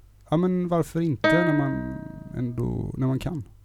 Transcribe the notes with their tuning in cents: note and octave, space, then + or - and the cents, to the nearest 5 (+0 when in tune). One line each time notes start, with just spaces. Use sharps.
D#4 +25